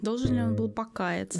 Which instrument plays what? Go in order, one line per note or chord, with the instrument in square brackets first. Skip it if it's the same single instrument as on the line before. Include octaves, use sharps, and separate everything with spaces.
[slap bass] G#2